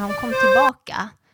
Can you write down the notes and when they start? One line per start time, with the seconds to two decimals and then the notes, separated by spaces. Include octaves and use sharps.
0.09 D5
0.31 C5